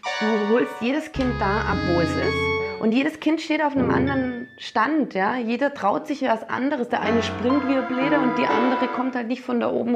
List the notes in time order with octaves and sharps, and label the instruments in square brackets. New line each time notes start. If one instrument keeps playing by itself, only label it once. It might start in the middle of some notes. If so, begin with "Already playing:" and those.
[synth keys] C#5 D5 F#5 A#5 B5 D6
[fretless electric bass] C#2 [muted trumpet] G#4
[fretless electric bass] F2 C#3 [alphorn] D#4
[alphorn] A4 [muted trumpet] C#6
[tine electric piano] F2 A#2 C#3 G3
A6
[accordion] G#2 D#3
[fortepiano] F#2 A3
[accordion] B3 E4 F5 [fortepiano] C6
[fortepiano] D#3 [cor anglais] B4
[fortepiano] D4 F#4 A4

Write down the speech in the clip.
du holst jedes Kind da ab, wo es ist. Und jedes Kind steht auf einem anderen Stand, ja. Jeder traut sich was anderes. Der eine springt wie ein Bläder und die andere kommt halt nicht von da oben